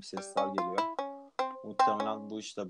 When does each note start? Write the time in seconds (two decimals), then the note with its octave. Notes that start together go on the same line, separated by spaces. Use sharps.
0.17 G3
0.37 C#4
0.58 F4
0.78 E4
0.99 C#4
1.39 C4
1.79 C4
2.00 C#4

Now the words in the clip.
bir sesler geliyor. Muhtemelen bu işte